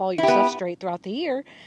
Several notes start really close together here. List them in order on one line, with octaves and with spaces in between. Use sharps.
E4 G4 B3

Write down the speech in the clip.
all your stuff straight throughout the year.